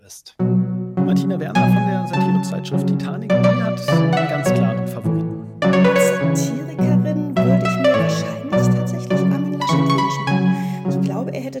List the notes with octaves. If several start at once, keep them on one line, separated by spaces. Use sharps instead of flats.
B2 F#3
C#3 F#3
B2 F#3 G#5
C#3 F#3 A5
C#3 F#3
B2 F#3 D5
D5
C#3 E3 D5
F#5
E5
B2 F#3 C#5
A2 E3
C#3 F#3 D5
C#5
B4
C#5
C#3 E3
B2 F#3
B2 F#3 E5
E5
D5
A2 E3 C#5
B2 F#3 D5
C#3 F#3 D5
B5
C#3 E3 C#6
C#6
B5
C#3 F#3 G#5
C#3 F#3